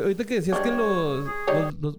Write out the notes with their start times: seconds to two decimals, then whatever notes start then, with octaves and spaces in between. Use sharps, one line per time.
0.53 G3 G#3 D4 C#5
1.27 G#4
1.47 G3 D#4 C#5